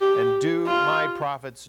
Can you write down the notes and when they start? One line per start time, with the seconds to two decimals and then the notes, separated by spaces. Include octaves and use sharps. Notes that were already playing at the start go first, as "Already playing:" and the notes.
Already playing: G4
0.67 F4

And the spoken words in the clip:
and do my prophets